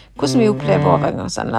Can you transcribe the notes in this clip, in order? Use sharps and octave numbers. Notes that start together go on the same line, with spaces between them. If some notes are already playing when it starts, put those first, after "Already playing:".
C3
D3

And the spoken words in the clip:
hvordan vi opplever overgangsalderen.